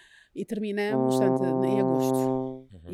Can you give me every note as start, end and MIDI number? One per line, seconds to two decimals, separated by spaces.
0.91 1.38 48
1.39 2.63 48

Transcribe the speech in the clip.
e terminamos, portanto, em agosto. Uhum.